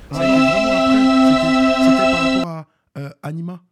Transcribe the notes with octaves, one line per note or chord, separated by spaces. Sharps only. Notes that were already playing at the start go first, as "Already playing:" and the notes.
C4 E5 E6